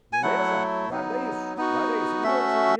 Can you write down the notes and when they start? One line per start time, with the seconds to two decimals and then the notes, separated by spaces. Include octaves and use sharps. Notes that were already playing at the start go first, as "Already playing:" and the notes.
0.13 G#5
0.23 F#3 A3 E4 F#5
0.90 F#3 B3 D#4
1.57 B3 D#4 F#4
2.24 A3 C#4 F#4 E5